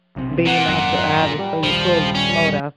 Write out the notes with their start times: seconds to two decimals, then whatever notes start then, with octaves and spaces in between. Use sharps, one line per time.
0.16 B1 C3
0.47 A#2 F#5
0.67 G#1 F#2
1.39 G3
1.63 A#1 D#2 F3
2.15 C#4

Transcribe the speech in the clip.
beam out your eye before you pull the smoke out